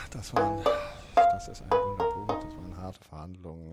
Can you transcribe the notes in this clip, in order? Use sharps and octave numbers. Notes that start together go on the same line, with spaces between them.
E3
D5
F5
B4
A#4
D#4